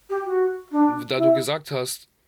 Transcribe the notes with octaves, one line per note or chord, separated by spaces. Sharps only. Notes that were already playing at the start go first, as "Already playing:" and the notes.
G4
F#4
D4
E4